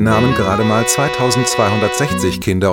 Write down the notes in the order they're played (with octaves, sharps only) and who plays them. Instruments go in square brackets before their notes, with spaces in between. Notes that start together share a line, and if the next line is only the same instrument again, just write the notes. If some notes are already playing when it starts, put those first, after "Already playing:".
Already playing: [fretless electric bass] E2 E3 G#3
[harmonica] F#4 B4
C#5
B4
G#4
F#4 B4
F#4 B4
[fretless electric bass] F#2 F#3 B3 [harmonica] C#5
[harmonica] B4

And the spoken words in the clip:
nahmen gerade mal 2260 Kinder